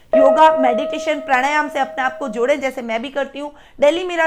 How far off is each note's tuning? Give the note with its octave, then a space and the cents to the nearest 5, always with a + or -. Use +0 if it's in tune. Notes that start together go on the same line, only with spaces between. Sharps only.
D#5 +35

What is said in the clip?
yoga meditation pranayama से अपने आप को जोड़े, जैसे मैं भी करती हूँ। डेली मेरा